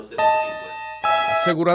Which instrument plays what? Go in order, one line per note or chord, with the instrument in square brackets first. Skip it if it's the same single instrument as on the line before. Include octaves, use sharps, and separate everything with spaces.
[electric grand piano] D#5 A5
[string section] E5 [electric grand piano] G#5 E6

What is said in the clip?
estén estos impuestos. Asegura